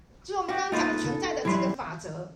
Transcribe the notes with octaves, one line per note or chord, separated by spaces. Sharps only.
F#4 G4
A#3 D#4 F4 B4
A4
E3 F#3 G3 E4 C6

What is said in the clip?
就是我们刚刚讲存在的这个法则。